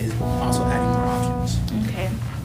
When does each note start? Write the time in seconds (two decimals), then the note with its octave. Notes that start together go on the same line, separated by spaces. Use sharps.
0.20 A#1 B3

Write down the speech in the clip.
Is also adding more options. Okay.